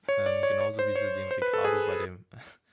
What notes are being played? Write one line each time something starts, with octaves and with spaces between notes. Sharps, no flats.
C#5
D5
C#5
C#5
C5
C#5
C5
B4
A4
G#4